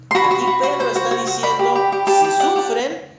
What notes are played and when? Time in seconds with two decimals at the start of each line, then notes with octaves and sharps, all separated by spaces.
0.11 C6
0.15 F#4 B5
0.31 F#4
0.47 F#4
0.63 F#4
0.80 C5
0.96 F#4
1.11 F#4
1.27 F#4
1.43 D5 B5
1.59 G4
1.75 G4
1.92 G4
2.07 G4 A5
2.24 G4
2.40 D5 F#5
2.56 G4